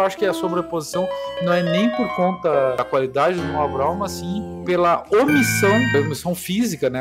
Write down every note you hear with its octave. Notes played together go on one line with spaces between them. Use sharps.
E4
C#5
B5
B5
C#5
G#6
D#5
C#6
F#5
C6
C5
F2 F3 C#4
A2 E3 F#5 G6 D7
A#5